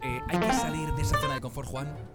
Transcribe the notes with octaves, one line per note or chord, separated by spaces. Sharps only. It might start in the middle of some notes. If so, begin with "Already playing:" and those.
Already playing: A4
D#3
D3
F3
A3
C4
A#3 A#4
A3
C3
G2
A2 D5
C5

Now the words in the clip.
Eh, hay que salir de esa zona de confort, Juan.